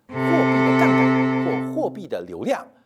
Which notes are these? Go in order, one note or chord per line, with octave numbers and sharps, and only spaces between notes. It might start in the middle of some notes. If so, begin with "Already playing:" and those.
C3 A4